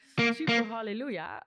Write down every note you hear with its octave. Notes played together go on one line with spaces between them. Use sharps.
A#3
A#3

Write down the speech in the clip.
super halleluja.